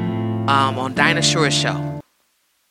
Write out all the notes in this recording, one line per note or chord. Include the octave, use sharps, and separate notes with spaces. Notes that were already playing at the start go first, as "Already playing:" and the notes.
Already playing: A2 F3 A3 C4 F4
E2 D3 A3 D4 F4